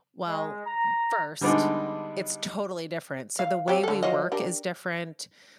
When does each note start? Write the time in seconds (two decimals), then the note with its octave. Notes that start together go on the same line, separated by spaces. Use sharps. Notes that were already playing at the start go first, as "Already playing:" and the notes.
0.27 G#3
0.66 A#5
1.41 D3 G3 G#3 B3 D4 D#4
3.39 F5
3.68 F#3 C4 G4
3.83 D3 A4
4.03 F3 F#3 D#5
4.32 D4 G4 A#4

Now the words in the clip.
Well, first, it's totally different. So the way we work is different.